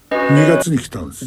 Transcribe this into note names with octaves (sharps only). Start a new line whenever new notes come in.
C#4 F#4 B4 D#5
B4
C#5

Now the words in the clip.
2月に来たんです。